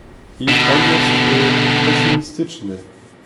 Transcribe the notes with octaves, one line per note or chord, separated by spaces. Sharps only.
B2 D3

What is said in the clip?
I on jest e, pesymistyczny,